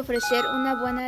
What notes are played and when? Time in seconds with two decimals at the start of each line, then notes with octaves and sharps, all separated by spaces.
0.16 F#6
0.23 G#5
0.31 E6
0.38 D#6